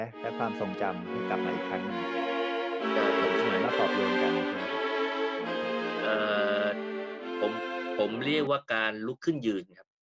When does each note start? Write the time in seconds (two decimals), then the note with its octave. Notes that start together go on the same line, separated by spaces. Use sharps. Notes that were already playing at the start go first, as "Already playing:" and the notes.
0.14 A#3 D#4 G#4
1.03 F#3 A#3 C#4 F#4 B4
1.90 C#4 F4 A#4
2.79 A3 C#4 E4 G4 A#4
3.67 B3 D4 G4 C5
4.56 C#4 E4 A4
5.44 F3 A#3 D#4 G#4 C5
6.32 A3 D4 G4
7.20 C4 F4 A4 C5
8.08 D#3 G3 B3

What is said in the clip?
และความทรงจำให้กลับมาอีกครั้งหนึ่งใช่เหมือนใช่เหมือนมาปลอบโยนกันใช่ไหมครับเอ่อผมผมเรียกว่าการลุกขึ้นยืนครับ